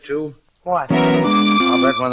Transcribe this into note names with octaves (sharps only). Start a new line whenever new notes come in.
E3 F#3 B3 C#4 A#4 E5
G#3 D4 D6
C4 F4